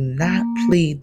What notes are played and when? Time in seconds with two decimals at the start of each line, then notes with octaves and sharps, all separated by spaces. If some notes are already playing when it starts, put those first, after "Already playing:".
0.22 A#3
0.57 A#3